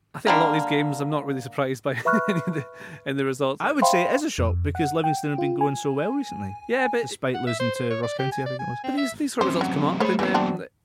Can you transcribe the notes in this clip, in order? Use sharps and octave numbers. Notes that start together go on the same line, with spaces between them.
D3 G3 A#3
B4 E5 B5 C#6 F6 F#6
C5 E5 F5 G5 B5 C6
F2
F#5
G5
F4
G#5
F#5
E5
C5
C5
C#5
D5
G4
G#5
D5
G#5
C4
E5
F#2 C3 C5
F#3
A3 G#4 C5 C#5 B5
E2 A#2 E3 C#4
B3 C4 D4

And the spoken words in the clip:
I think a lot of these games, I'm not really surprised by any of the, in the results. I would say it is a shock because Livingston have been going so well recently, yeah, but despite losing to Ross County, I think it was. But these these sort of results come up, and um,